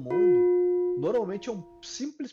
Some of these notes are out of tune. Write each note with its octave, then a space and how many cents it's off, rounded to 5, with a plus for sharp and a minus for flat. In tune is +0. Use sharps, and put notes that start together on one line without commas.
F4 +40
F4 -20